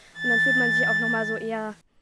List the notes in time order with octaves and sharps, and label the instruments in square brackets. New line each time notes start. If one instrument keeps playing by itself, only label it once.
[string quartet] E3 A6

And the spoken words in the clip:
und dann fühlt man sich auch nochmal so eher